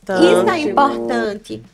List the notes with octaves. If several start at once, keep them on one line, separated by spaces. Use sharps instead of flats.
A#2
A#2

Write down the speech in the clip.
isso é importante,